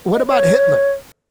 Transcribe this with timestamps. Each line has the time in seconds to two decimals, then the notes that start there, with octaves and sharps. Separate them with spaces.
0.13 D#5
0.27 C#5